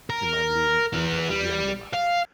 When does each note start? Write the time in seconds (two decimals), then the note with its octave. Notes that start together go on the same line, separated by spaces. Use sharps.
0.10 A#4
0.94 E3 B3
1.30 G3
1.93 F5